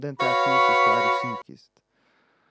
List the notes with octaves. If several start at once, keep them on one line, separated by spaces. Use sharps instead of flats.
F#4 B4 C#5 F5 B5